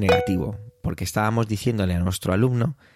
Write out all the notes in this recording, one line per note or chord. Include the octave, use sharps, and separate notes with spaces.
B4 F#5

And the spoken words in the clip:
negativo, porque estábamos diciéndole a nuestro alumno